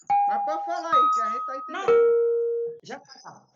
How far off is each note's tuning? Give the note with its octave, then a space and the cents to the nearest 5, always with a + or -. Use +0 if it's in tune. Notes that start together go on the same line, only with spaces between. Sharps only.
G#5 -40
D#6 +25
A#4 +5